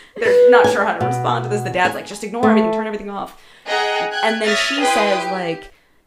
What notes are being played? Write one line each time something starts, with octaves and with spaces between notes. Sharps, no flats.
B4
G#5
B2
G#5
A3
G#4 D#5 F#5 G5 A#5 F#6
G5 F#6 G#6
C#5 E5 D#6 F6 A6 A#6
E4 G#4 B4 G5 C6 D#6
G4